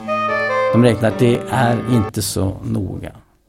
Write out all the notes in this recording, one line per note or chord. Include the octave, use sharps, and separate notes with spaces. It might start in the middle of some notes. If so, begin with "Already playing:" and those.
Already playing: A2
D#5
A4 D5
C5
D4
G3
A2
A4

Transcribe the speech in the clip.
De räknar att det är inte så noga.